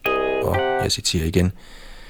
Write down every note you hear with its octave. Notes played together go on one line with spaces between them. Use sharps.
C2 G#4 D#5
C3 G4 F#5